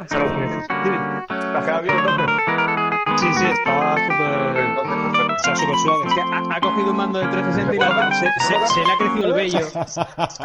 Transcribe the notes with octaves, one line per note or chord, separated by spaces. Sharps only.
D3 F3 A3 D#4
D3 G3 A#3 C#4 F#4
F#3 A3 C#4
D3 F#3 A3 A#4
C#5
C5
B4
A#4
A4
E3 G#3 B3 A#4
A#4
A4
G#4
G#4
D#3 G#3 B3 G#4
G4
F#4
A4
A#4
F3 A3 C4 A4
G#4
A4
G4
E3 A3 C4
A4
D#3 G3 A#3
D5
E5
F3 A3 C4 F5
A#5
B5
C#6
F3 A3 C4
B5
C6
F#3 A3 C#4 C6
C#3 F3 A#3 C#4
D3 G3 C4 F#5
F5
F#5
G5
G#5
E3 G#3 B3 A#5
A#5
C6
C6
F#3 A#3 C#4 C#6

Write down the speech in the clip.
O sea, lo que- Dime. ¿Te has quedado bien entonces? Sí, sí, está súper... Entonces, perfecto. O sea, súper suave. Es que ha, ha cogido un mando de 360 y ¿Se la- se, ¿Se se- se le ha crecido el vello.